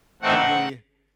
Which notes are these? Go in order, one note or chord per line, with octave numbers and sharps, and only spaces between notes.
A2 E3 A3 C4 D#4 F#5